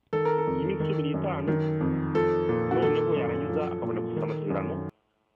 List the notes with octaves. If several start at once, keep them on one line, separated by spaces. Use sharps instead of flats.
D#3 A4
A#4
A4
F2
D#3
F#2
D#3
F2
F3 A4
A#2
F#4
D#3 A4
F#2
F3
A#2
D#3
F#2